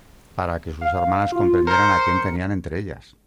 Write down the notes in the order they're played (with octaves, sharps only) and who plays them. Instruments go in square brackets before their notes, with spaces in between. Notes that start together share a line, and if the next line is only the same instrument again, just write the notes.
[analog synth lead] F5
F4
[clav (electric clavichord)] A#4 [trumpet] C5 [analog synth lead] C#7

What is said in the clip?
para que sus hermanas comprendieran a quién tenían entre ellas.